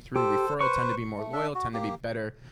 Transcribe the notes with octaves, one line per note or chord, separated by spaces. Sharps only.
G4 A4 C5
B4 C5 C#6
A3
D4 E5
F#4
A#3 G4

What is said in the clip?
through referral tend to be more loyal, tend to be better